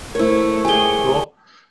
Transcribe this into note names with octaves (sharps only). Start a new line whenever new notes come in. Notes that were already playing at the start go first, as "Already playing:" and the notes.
A3 E4 A#4 C5 C#5
G4 G#4 G#5 G7